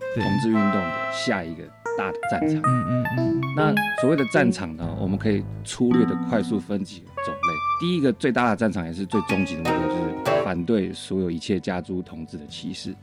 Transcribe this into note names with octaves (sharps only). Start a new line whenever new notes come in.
C5
A5
C4 E5
A#4
F5
D#3
D#5
A5
E4
C#6
G#3
G#5
D#5
C#6
F#3
G#1
F3 B3 C4
C#5
D6
A5 D6
C#4 D#7
C4 D#4 F#4 A#4
E2 D3 C4 G4 C#5 E5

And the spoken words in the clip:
同志运动的下一个大的战场，嗯嗯嗯，那所谓的战场呢，我们可以粗略的快速分几个种类。第一个最大的战场也是最终极的目标，就是反对所有一切加诸同志的歧视。